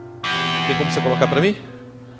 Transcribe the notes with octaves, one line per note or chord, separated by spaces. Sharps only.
E2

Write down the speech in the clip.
Tem como você colocar para mim?